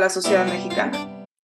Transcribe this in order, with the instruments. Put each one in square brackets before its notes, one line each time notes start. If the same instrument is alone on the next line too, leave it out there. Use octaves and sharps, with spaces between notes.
[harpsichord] C3 G3 B3 E4 E5
F4 F5
F4 F5
D4 D5